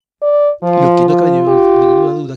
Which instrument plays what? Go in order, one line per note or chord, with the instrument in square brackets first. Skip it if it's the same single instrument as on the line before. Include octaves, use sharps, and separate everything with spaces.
[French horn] D5
[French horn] F3 [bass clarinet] F4
[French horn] F3
G4